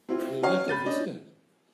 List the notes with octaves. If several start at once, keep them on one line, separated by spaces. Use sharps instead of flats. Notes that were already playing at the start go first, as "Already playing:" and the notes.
C4 E4 F4
C#4 F#4 C#5 F5
B5 G6 A6 D#7
C#4 D4 D5 D#5